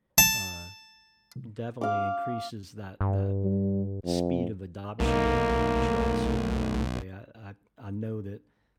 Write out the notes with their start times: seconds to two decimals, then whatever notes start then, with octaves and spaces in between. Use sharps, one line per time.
0.18 A5
1.81 F5 D6
3.01 G2
3.45 G3
4.05 F2
5.00 B1 A3 A#3 D#4